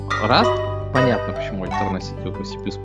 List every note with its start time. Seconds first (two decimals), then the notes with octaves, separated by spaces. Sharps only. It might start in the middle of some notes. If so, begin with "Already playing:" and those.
0.10 D6 D#6 F6 A#6 B6
0.41 F#4 D#5 B5 D#6
0.95 B4 D#5 B5 D#6 G6 A#6
1.36 E5
1.71 F#5 A5 C#6 A#6